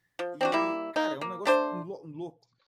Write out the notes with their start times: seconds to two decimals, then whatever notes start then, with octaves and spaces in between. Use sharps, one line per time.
0.19 F3
0.41 C4 D4 F#4
0.52 G3 A#3 E4
0.96 D#4
1.21 A#3
1.45 A3 D4 C5